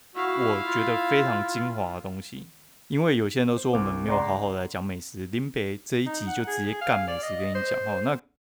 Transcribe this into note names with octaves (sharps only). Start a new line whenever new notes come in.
E4 F#4 F5
F4
C5
C2 D6
C#2 D5 F#5 A#5 C6
D#4
F#5
G#4
F5
D5
D#5
C5